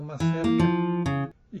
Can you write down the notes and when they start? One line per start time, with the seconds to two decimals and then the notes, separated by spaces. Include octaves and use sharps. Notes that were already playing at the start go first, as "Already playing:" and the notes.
0.20 E3
0.44 A#3
0.59 F3
1.06 C#3